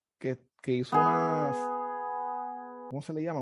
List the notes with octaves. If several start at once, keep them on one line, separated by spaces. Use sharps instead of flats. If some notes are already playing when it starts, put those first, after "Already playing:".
B3 G#4